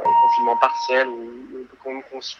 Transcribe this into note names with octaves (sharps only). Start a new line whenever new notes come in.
A#5